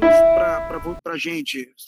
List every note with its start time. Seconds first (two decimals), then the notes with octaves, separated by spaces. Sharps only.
0.02 E4